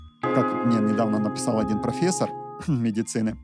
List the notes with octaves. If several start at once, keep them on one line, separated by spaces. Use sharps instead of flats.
C3 D#4 F4 G#4 C5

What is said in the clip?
как мне недавно написал один профессор, медицины.